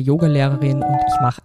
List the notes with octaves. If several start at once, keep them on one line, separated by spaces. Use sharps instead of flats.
D5
D#4
F#5
A5
E6